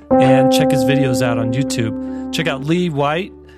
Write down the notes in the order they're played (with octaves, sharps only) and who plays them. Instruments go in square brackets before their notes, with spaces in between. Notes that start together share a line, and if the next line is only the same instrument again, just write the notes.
[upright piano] C4